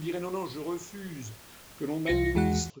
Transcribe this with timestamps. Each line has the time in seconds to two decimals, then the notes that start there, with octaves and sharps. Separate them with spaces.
2.06 C2 F4 A#6 C#7
2.35 E2 G#3 F#4 F#5